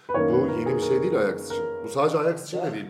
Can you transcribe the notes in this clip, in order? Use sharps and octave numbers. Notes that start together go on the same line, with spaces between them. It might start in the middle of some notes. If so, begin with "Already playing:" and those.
B4
F#2 D#3 A#3 C#5
B4
A#4
G#4
A#4
A#4